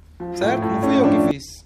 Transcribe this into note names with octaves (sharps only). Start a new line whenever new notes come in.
F3
A2
A2
A2 C#4
F3 D4